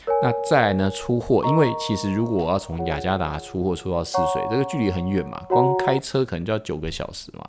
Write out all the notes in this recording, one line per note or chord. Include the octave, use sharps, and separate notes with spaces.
A#4 C#5 G#5
A#4 D#5 A#5 C#6
F4 G#4 C#5 F#5
C#5 F#5 A#5 C#6
F#4 C#5 F#5 A#5